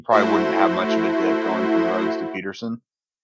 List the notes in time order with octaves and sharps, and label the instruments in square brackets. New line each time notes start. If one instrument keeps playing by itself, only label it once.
[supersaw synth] A3 E4 F#4 C5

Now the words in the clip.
probably wouldn't have much of a dip going from Rhodes to Peterson.